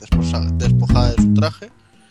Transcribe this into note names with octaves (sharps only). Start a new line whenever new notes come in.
E2
B1
F#1 A#2
G#2